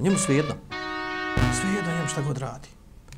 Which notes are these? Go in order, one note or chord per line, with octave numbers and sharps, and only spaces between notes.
C#5 D5
D#4 F#4
G1 B2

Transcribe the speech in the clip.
Njemu sve jedno. Sve jedno njemu šta god radi.